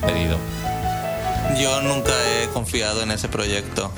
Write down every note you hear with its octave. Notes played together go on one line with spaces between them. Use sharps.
A2 E3 D#5
F#5
F#5
E5
F#5
E5
E5
C#5
A4
G#4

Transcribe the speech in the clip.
pedido. Yo nunca he confiado en ese proyecto.